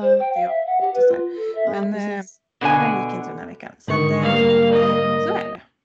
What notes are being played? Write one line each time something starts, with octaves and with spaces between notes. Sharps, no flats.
C5
G5
F5
E5
F#5
G4
B4
F4
A4
E5
B2 D3 C#5 G#5
G#2 D3 D#3 C#6
G3 A#3 F5
D#5